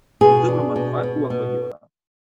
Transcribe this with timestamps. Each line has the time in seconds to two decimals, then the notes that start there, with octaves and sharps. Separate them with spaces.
0.21 B2 G#4
0.49 D4
0.76 B2
1.03 B2
1.30 B2